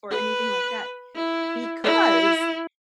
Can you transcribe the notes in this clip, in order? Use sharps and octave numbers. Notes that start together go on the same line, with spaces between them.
B4
E4
E4